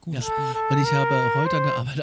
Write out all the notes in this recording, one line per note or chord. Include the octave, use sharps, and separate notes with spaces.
A4
A4
A#4
C5